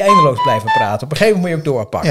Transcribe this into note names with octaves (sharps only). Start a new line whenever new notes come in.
C6
B5
A5